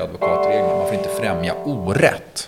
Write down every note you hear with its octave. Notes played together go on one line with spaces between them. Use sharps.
G3 A3 F#5 C6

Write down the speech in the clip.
advokatreglerna. Man får inte främja orätt,